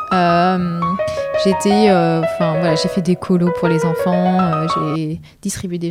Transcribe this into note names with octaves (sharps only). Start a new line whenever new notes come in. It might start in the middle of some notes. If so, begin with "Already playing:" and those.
Already playing: D#6
E6
D#6
C#6
D#5
C#5
D#5
A#5
F#5
F#5
E5
D#5
C#5
B4
B4
A#4
B4
C#5
D#5
F#5
E6
D#6
C#6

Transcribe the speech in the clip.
Euh, j'étais, euh, enfin voilà, j'ai fait des colos pour les enfants, euh, j'ai distribué des